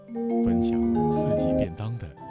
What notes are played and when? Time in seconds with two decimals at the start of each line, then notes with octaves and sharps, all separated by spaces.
0.08 A#3
0.15 A#4
0.30 A#3 F4 F5
0.52 D#2
0.73 A#3
0.95 D#3 G#4 G#5
1.16 D#3 D#4 D#5
1.31 D#5
1.37 D#2 C4 C5